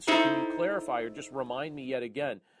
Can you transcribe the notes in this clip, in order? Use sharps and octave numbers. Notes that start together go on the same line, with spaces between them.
D#4 E4 A4 C5 A#5